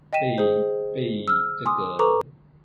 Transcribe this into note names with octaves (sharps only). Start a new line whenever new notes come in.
D#5 G5 B6 D#7 E7
G#4 C5
E6 F6
G#5 C6 D6 D#6
A4 B4 A#5 C#6 D6